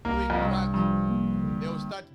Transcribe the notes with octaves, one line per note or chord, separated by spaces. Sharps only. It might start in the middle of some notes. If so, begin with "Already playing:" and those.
C2 A#3
F2
G2 C3
G2 F3
A#3
D3